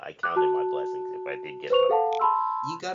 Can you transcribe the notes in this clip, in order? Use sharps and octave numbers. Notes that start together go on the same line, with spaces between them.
D6 F#6
F#4 A5 F#6
B4 C5 C#6 F7
G#4 A4 F5 F#5 A5
A5 B5 C6 E6